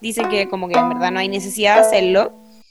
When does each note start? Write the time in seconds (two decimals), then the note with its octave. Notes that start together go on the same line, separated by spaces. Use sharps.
0.19 F4 F#4
0.74 B3 D5 F5
1.75 A3 B4 E5